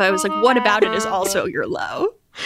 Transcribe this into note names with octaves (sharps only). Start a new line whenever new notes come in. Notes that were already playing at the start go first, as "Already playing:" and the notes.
D#4
D#4
B3
A3
G3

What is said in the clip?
I was like, what about it is also your low?